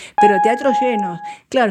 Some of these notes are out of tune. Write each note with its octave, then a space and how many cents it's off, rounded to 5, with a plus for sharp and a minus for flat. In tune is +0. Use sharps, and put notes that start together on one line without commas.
G#5 +0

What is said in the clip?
pero teatros llenos. Claro,